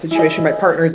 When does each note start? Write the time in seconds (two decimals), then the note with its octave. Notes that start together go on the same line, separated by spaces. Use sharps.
0.11 E4
0.15 G#4
0.19 D#5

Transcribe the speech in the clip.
situation. My partner's